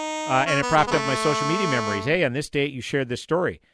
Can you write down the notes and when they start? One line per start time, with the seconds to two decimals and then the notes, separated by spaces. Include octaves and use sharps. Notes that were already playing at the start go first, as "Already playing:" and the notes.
Already playing: D#4
0.46 C#4
0.62 B3
0.76 G#3
0.87 B3
0.91 C#3 A3